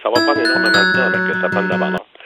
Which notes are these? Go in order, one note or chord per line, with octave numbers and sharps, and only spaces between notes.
E4 E6 G#6
E4
F#6 A6
F#3
F#6
F#3 E6 G#6
F#3
F#3
F#3
F#3
F#3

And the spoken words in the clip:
Ça va prendre énormément de temps avant que ça prenne de la valeur.